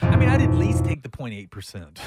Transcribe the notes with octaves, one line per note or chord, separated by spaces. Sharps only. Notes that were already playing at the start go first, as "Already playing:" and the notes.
E1 F2 G#2 B2 G#4